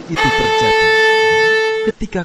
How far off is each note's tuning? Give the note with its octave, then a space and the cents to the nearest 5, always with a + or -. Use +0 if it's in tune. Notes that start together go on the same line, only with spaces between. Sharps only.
A4 +0